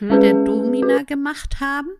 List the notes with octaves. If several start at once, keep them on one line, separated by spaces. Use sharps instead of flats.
G#3 C#4 G#4 B4
F#4 B4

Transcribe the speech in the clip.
der Domina, gemacht haben.